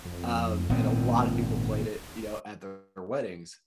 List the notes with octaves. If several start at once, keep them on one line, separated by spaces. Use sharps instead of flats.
F2
G#1 A#2 B3 C4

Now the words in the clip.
Um, and a lot of people played it, you know, at their, their weddings.